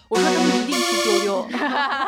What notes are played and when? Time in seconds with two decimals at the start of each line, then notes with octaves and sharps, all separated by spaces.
0.14 F#3 B3 F#4
0.71 F4 D5 C#6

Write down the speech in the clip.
我说他们一定听丢丢，